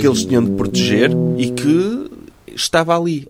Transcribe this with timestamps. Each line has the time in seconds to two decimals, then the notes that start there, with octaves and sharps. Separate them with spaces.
0.11 F#2 A3
0.41 G2 G3
0.72 B2 F#3
1.03 E3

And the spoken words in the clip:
que eles tinham de proteger e que estava ali.